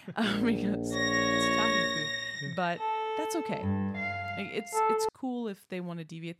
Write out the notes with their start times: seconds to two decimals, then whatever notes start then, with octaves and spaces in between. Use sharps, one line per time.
0.24 A#1
0.93 C#5 A#6
2.78 A4
3.61 G2
3.97 F5
4.74 A4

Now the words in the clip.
um, because it's Italian food, but that's okay. It's it's cool if they want to deviate.